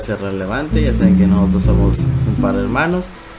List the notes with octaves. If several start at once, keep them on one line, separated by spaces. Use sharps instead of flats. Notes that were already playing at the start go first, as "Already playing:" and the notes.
A#1 A3
D#2 F#3 G3 D4
A#1 D3 F3
D#1 C3 E3
G#1 D3 B3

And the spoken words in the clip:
ser relevante. Ya saben que nosotros somos un par de hermanos.